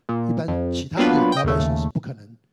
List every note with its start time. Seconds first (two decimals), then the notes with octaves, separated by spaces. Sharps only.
0.09 A#2
0.48 F2
0.97 F#3 A#3 B3 D4 F4 B4
1.32 D#5 G5
1.44 D#2 C#3 A3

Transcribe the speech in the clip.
一般其他的老百姓是不可能